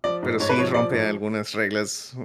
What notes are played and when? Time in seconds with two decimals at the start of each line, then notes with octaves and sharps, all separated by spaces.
0.04 F3 D5
0.23 G#2
0.40 G#2 C#5
0.49 B4
0.57 F3 C#5
0.74 F3 D5
0.92 G#2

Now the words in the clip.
Pero sí rompe algunas reglas.